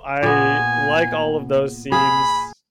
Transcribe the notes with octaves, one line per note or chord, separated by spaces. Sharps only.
A#2 B3 G#5
G#4 F5 B5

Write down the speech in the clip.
I like all of those scenes.